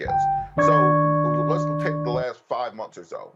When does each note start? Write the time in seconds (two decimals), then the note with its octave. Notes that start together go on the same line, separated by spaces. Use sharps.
0.05 G1 G5
0.56 G1 D#3 D4 D5 C#6 G#6